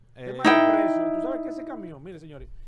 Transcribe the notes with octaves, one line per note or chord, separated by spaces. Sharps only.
D#4 E4 G5